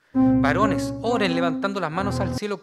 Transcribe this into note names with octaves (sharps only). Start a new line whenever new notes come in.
C2 A#2 C4
C#4
C4
E2 B2 C4